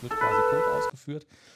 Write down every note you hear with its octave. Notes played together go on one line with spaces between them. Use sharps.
A4
B4
A4